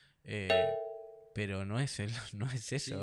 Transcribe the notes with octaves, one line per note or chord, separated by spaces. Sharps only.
A4 A#4 C#5 E5 G5